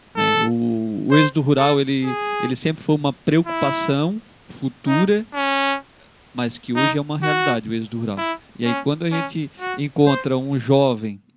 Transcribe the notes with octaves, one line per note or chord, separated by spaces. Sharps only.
A4
C5
A4
G#4
E4
D#4
C#4
D#4
F#4
E4
C#4
C#4
F#4
C5